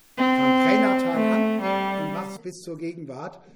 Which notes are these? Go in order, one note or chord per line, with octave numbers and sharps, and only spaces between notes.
C4
A3
G3